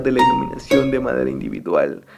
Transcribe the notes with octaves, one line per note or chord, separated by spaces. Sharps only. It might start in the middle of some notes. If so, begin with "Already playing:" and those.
A#5
C#5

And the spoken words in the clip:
de la iluminación de manera individual